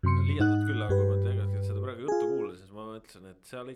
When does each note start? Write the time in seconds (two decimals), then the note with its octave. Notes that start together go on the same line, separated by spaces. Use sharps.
0.03 F#2 C3 C6 C#7
0.40 G#2 D#4 F#5 F#6
0.89 G2 G4 B4
2.08 F4 G#4